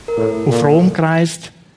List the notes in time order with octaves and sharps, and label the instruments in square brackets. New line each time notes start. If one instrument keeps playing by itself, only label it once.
[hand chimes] A#4
[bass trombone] A2 [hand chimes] A4
[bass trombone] A#2